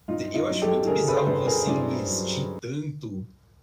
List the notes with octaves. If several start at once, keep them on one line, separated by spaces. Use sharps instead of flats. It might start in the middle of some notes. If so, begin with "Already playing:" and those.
G2 D#4 F4
D#4 F4
F#3
G4 A4
D3 G#4 A#4
A4 B4
C5
G2 A4 B4
G#4 A#4
G2 D4 E4
F#3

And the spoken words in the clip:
eu acho muito bizarro você investir tanto,